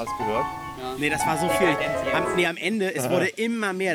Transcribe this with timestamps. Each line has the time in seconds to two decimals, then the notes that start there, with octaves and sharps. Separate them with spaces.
0.07 G#5 C6
0.20 F#5 A5
0.35 A5 C#6
1.09 G#5
1.20 F#5 A5
1.35 E5 G#5
1.44 F#5
1.49 C#5 E5
1.63 A4 C#5
1.78 D#5
1.85 E5
1.94 C5 D#5
2.06 C#5 E5
2.15 F#4 A4
2.24 E4 G#4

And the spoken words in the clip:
hast gehört? Ja. Nee, das war so viel. Jens. Am, nee, am Ende, es wurde immer mehr.